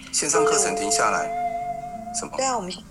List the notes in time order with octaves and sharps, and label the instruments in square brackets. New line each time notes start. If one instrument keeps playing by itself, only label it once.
[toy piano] A4 [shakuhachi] F5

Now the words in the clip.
线上课程停下来，什么对？啊，我们